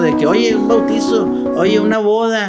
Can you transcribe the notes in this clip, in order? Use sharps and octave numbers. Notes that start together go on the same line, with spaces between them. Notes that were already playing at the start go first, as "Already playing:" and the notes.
Already playing: B3
D#4
F#4
B3 C#4
C#5
D#4
F#4
B3
C#5
F#3 D#4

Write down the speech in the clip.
De que, oye, un bautizo, oye, una boda.